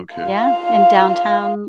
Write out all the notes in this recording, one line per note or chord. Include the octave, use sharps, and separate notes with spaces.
F4 F5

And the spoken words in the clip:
okay. Yeah, in downtown